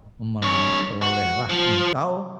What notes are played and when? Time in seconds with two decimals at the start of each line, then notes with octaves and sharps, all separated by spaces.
0.42 G2 C#5
1.02 F#4
1.50 F3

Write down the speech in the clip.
memperolehlah engkau